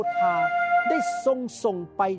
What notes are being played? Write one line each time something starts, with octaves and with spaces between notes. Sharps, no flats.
F5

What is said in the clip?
ธาได้ทรงส่งไป